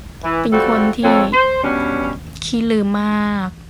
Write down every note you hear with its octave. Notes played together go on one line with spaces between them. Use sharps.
E3
G3 A3 C4 F4 F#4 A4
F2 A4 C#5
C5
G2 B2 G3 C#4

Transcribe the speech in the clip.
เป็นคนที่ขี้ลืมมาก